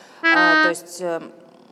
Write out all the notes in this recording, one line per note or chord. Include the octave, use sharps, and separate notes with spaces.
E4
D#4